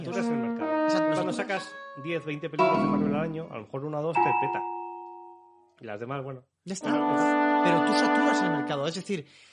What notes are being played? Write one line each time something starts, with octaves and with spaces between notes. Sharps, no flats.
A#3
D#4
C#5
F#3 E4 F5 C#6
E1 C#6
F4 F#5 G#5 A#5 E7
A3 B3 D4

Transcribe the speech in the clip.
Saturas el mercado. O sea, cuando saturas- sacas 10, 20 películas de Marvel al año, a lo mejor una o dos te peta. Y las demás, bueno. Ya está. Pero Ya está. es- Pero tú saturas el mercado. Es decir,